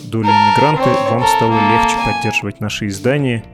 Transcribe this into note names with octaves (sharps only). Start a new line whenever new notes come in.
A#4 A5
C4 C#5
A4 A#4
A#3 A4
G#5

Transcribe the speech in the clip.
доле иммигранты, вам стало легче поддерживать наши издания.